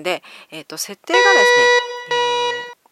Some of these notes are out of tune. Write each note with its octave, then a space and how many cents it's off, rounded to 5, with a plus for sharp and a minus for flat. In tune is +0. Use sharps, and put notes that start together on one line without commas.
B4 -25
B4 -35